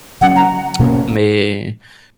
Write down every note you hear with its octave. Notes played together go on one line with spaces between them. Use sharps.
C#3 F#3 C#4 F#5
A#5
B2 A#3 C#4